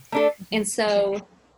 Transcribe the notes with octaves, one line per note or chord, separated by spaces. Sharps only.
A3 D4 A4